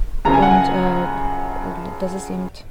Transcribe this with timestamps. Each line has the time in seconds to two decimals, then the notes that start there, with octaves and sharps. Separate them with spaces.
0.25 F#2 C#3 F3 A#5
0.34 G#5
0.42 F#5
0.51 G#5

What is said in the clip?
Und äh, das ist eben